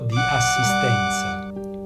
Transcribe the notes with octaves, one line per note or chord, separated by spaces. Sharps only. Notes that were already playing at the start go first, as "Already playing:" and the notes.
F#5 D6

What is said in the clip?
di assistenza,